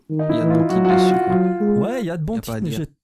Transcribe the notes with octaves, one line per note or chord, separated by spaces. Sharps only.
D#3
D#4
E4
E3
F4
F#3 F#4
F#4
F4
F#4
F#3 F4
G#3